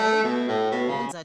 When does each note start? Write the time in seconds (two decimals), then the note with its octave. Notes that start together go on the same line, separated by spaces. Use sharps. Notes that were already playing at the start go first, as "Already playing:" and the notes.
Already playing: A3
0.24 B2
0.48 A2
0.72 B2
0.88 C#3